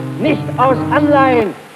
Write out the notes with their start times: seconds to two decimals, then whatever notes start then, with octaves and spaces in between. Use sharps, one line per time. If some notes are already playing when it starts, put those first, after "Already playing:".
Already playing: C3 D#3 C4
0.24 G2 D3 D4
0.70 G2 D#3 D#4
1.16 D#3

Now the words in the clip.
nicht aus Anleihen,